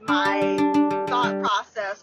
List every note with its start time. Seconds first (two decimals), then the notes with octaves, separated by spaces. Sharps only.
0.08 D4
0.25 G4
0.41 G3
0.58 D4
0.74 D4
0.91 G3
1.07 G3
1.23 G3